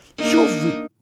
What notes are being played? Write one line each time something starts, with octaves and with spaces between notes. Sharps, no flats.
A#3 D4 D#4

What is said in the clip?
Se houve